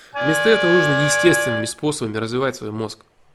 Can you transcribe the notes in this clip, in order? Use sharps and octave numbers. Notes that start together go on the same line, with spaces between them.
D5 G#5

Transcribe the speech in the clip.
Вместо этого нужно естественными способами развивать свой мозг.